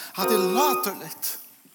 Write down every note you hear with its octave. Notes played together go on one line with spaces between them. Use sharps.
C4 F#4 A#4 F#5 D#6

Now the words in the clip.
at det er laterligt,